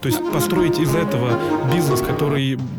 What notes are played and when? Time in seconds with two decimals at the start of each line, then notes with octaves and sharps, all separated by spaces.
0.08 F3 D#4
0.23 F4
0.28 G#3
0.38 F4
0.48 F3
0.54 D#4
0.68 F3
0.88 G#3
1.08 C#4
1.28 D#3 F4
1.48 D#3 D#4
1.67 D#3 F4
1.88 C3 F#4
2.07 D#3 G#4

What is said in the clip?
То есть построить из этого бизнес, который